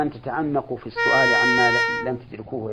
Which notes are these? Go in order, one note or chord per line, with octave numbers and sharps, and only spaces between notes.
A#4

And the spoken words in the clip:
أن تتعمقوا في السؤال عما لم تدركوه